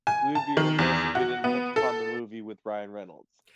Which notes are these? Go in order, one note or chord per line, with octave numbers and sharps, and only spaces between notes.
G#5
A5
D#3
E2
F#4
B3
A4